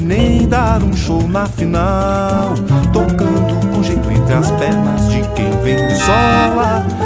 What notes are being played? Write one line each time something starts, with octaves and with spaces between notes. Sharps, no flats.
D1 D2 E3 C5 F#7
C#3
F3
F3
G3
B3
B2
D#3
G#3
C3 D4 A#6
G2 G5 A#5 D#6 E6 A6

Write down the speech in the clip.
nem dar um show na final. Tocando com jeito entre as pernas de quem vem de sola.